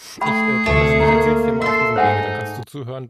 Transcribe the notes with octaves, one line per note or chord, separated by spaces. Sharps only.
A3 G#4 G5 B5
D2 C3 A3
A#3 A#5
A4 E5 C6
G#2 D#4 C5 F#5 G#5